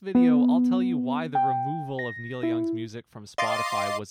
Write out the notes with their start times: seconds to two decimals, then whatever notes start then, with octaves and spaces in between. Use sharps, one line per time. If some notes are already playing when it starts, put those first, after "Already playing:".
0.15 B3
1.35 G5
1.99 A#6
2.43 E4
3.38 D#5 F5 C6 D6 A6 C7